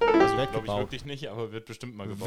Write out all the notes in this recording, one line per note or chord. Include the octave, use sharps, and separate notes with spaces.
A#4
A4
E4
G4